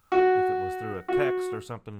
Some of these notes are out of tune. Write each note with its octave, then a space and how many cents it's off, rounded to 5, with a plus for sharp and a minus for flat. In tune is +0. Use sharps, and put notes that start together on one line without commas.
F#4 +0
F#4 -15